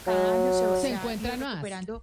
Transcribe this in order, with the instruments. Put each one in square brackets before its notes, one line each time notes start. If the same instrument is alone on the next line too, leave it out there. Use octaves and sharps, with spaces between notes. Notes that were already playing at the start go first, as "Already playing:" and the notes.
[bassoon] F#3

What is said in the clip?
cada año se, se, encuentran recuperando.